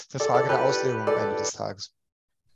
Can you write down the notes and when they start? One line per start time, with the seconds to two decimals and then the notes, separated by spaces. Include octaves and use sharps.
0.20 A4 D5
0.34 A4 D5
0.49 G4 B4
1.07 A4 D5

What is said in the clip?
Eine Frage der Auslegung am Ende des Tages.